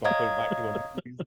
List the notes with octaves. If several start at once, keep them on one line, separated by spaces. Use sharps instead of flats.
C#5 D#5 F5 A#5 D#6 G#6